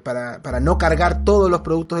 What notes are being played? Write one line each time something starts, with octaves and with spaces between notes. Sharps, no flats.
C#2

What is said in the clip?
para, para no cargar todos los productos